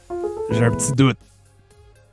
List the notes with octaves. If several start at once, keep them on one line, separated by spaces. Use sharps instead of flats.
F4
G#4
A4
B1 A2 E3 G#3 B3 B4
B4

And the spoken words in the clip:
J'ai un petit doute.